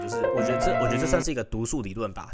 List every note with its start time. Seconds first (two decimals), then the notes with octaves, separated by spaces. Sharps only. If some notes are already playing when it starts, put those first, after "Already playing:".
Already playing: F4
0.12 A#4
0.24 C5
0.37 A#2 E5
0.50 E5
0.62 F5
0.74 E5
0.86 C3 E5